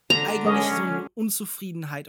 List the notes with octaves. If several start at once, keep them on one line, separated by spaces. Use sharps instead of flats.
D3 A#5
G#3 C#4 D#5